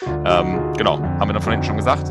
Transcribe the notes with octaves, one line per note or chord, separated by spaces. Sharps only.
F#4
D2 D3 D4 F4
D#4 F#4
D2 D3 F4 G#4
F2 D3
F2 D3 D#4 F#4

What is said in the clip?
Ähm, genau, haben wir dann von hinten schon gesagt.